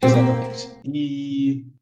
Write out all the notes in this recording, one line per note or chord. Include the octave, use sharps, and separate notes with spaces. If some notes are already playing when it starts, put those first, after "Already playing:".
C4
G4
A#3